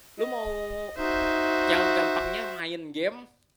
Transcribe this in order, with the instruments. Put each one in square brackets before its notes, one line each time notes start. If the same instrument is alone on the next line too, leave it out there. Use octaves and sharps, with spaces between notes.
[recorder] D#5
[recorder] D#4 [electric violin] F#4 C5 [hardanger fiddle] E5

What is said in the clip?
lu mau yang gampangnya main game